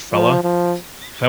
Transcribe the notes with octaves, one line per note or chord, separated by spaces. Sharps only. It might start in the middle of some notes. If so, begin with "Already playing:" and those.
F3
F3